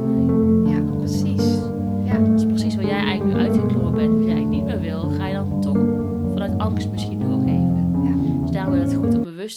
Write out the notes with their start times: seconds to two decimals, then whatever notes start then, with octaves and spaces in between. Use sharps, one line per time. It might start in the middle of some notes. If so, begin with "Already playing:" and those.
Already playing: C3 A3
0.17 F2
0.29 A3
0.42 F2
0.66 D3
0.90 G2
1.14 G2
1.38 D3 A#3
1.63 G2
1.87 G2
2.11 G#2 A3
2.36 G#2
2.60 G#2
2.84 D3 G#3
3.08 G2
3.21 G3
3.33 G2 A#3
3.46 A3
3.57 B2 G#3
3.81 E2
3.94 A3
4.05 E2
4.30 D3
4.54 F#2
4.78 F#2
5.03 D3
5.27 G2
5.51 G2
5.75 D3 A#3
6.00 F#2
6.24 F#2
6.49 G#2
6.72 G#2
6.97 G#2
7.21 C3
7.46 F2
7.70 F2
7.94 C#3
8.19 E2
8.43 E2
8.67 G#2 C#4
8.91 G#2
9.03 A#3